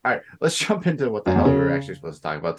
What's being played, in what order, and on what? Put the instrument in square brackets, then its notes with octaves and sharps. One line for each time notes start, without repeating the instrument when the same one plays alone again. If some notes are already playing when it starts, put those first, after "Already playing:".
[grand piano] F#2
E2
C#3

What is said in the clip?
All right, let's jump into what the hell we were actually supposed to talk about